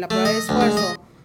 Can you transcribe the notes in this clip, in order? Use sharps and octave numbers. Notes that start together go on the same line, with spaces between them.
A3
D#5
D2
G#3
D#5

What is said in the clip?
la prueba de esfuerzo